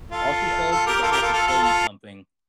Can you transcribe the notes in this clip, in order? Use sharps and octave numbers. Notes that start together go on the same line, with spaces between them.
F4 A4
F4 A4
G4 A#4
F4 A4
G4 A#4
F4 A4
F4 A4
F4 A4
F4 A4